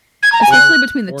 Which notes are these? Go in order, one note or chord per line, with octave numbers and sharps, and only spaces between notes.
G#6
A#5
G#5
F#6